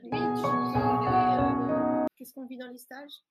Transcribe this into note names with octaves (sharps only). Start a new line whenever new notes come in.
B2 G#4 G#5
B2 C#5 C#6
B1 G#4 G#5
B1 F#4 F#5
B1 C#4 C#5
B2 D#4 D#5